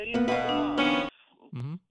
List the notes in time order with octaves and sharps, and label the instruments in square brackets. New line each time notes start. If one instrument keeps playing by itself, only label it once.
[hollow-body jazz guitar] A#3 B3
[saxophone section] B2 [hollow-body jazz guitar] B4 F5 [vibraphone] F#5
[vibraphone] D4
[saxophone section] D#3 F3 C#4 [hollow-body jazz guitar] B3